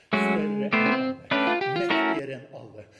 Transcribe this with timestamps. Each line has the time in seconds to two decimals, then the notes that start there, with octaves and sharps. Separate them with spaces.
0.13 F#3 G#3 A3 C#4 F#4
0.73 A3 B3 E4 G4 C5
0.86 C#4
0.92 C4
1.31 A3 C#4 D4 G4 B4
1.47 F4
1.61 G4
1.76 F4
1.90 A3 C#4 E4 F#4 A#4